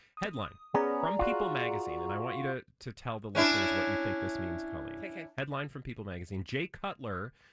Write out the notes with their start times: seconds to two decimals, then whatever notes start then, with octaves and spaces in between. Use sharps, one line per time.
0.17 D#6
0.75 B3 C#4 G#4 D5 A#5
1.19 F4 F#4
3.35 C#4 D4 E4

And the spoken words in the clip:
headline from People Magazine, and I want you to, to tell the listeners what you think this means, Colleen. Okay. Headline from People Magazine Jay Cutler